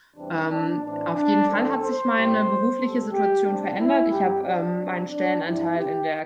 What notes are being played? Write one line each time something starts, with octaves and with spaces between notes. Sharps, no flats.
E2 C3 E3 G3 C4 D4
D4
A2 E3 C4 D4
D4
E2 C3 G3 C4 A4
C5
A2 G3 C4
C3 G3 C4 A4
G4
C3 G3 C4 D4
E4
G2 D3 G3 C4 G4
D4
C3 G3 C4 D4
D4
G2 G3 C4 E4
G4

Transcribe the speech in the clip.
Ähm, auf jeden Fall hat sich meine berufliche Situation verändert. Ich habe ähm, meinen Stellenanteil in der